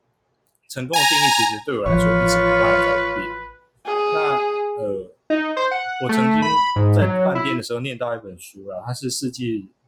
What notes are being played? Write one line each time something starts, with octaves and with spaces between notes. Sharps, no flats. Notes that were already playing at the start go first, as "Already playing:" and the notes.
G#5 A#5
A1 F3 F4 B4 C#5
G#4
D#4
C5
F#5
A3
B5
G#2
F#3
E4